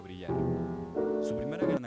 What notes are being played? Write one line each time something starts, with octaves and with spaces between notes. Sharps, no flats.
E2 C3 F3 G#3
A3 D4 F#4 A#4
C#3 F3 G#3 C#4